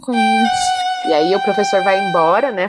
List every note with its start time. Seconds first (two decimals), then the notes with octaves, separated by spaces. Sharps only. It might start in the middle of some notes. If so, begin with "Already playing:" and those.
0.14 G5
0.44 F#5
1.04 F#5
1.35 G5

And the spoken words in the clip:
conheço. E aí o professor vai embora, né?